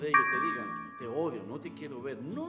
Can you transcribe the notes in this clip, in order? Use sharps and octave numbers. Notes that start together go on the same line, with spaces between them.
C#6 D6 G6 G#6 A#6 D7